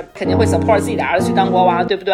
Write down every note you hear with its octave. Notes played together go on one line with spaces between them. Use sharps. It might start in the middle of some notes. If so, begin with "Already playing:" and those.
F#2 D#3 G#3 C#4
A#2 F3 B3